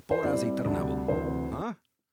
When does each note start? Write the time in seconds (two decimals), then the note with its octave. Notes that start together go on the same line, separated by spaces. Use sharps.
0.11 C5
0.23 G2 G3 C4 E4 D5
0.66 D2 C3 G3 D4
1.08 D2 C3 E3 C5